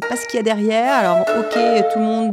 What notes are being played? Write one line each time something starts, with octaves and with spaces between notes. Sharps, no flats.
A#4
E5
D4 A4 E5
D#5 F5